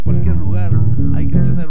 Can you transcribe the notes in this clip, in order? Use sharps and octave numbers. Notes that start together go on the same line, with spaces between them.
D#2 A#2 C#3 F3
E2
G2
G2 A#2 D#3
A#1 D#2 A2 C#4
C2 C3 F3 A3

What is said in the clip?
cualquier lugar hay que tener